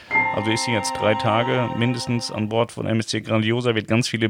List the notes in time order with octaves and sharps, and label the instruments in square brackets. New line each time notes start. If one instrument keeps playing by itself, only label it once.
[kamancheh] C4 A#5 [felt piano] A5 C7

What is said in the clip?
Also ist sie jetzt drei Tage mindestens an Bord von MSC Grandiosa, wird ganz viele